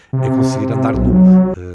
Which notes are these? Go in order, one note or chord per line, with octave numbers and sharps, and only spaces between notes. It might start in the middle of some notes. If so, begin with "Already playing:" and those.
C3
C3
B1
F#3